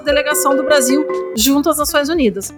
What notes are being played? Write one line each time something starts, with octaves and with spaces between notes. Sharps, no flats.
C5
F#4
C5
F#4
F#4
F#4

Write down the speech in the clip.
delegação do Brasil junto às Nações Unidas.